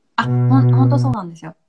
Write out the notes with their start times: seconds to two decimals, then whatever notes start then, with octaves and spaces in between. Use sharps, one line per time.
0.23 B2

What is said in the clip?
あ、ほん、ほんとそうなんですよ。